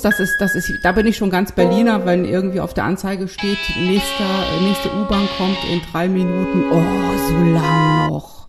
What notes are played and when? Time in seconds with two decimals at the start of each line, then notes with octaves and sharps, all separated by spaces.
0.11 G#6
1.59 B3 C4 A#4 F5
2.08 D#5
3.39 E4 G#5
3.97 C#4 F#4 G4
5.13 F4 G#4
5.53 E3 A#5
6.14 C#4 G#4 B4
7.62 F4 B5